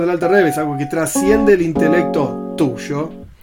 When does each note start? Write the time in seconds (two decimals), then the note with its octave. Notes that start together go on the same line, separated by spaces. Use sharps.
0.22 F#5
1.15 C#4
1.75 F#3 A#3 C#4 G#4